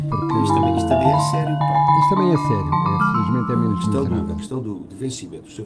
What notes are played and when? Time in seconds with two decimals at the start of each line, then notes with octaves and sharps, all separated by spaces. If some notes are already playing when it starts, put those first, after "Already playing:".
Already playing: D3
0.12 B5 D6
0.22 E4
0.30 A5 C6
0.49 E4 G#5 B5
0.63 F5
0.77 A3 F5
0.91 E5 G#5
1.05 D3 F5 A5
1.13 B5
1.18 A5 C6
1.33 D3 F5
1.47 F5
1.60 D3 G#5 B5
1.75 G#5 B5
1.88 D3 G#5 B5
2.02 G#5 B5
2.17 D4 A5 C6
2.35 B5 D6
2.45 D3
2.72 F3 A5 C6
2.86 B5 D6
3.00 G#3 D6 F6
3.14 C6 E6
3.28 G#3
3.56 F3
3.84 G#3
4.12 G#3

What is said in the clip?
Porque. Isto também, isto também é sério, pá. Isto também é sério. É, felizmente é A menos do, miserável. a questão do, do vencimento do Sr.